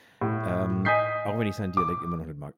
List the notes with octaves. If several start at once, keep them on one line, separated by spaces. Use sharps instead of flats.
A2
D#5 G#5 D#6 G6 B6 C7
D6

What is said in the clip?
Ähm, auch wenn ich seinen Dialekt immer noch nicht mag.